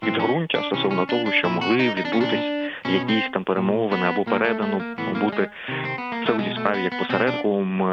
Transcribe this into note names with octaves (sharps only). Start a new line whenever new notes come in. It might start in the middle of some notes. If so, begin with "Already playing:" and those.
A2 E3 C4
C#4
D4
C3 E3 C#4
C#4
D4
D4
A#2 E4
F#4
D#4
D#4
D4
A#2 C#4
D4
B2 C#4
C4
A#2
B3
A#2 A#3
A3
A3
A#3
A2 E3 B3
A#3
G3
G#3
C3 D#3
C4
B3
A#3
A3
B2 G#3
A3
B3
B3
B2 C4
D4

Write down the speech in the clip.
підґрунтя стосовно того, що могли відбутися якісь там перемовини або передано бути Саудівській Аравії як посередком,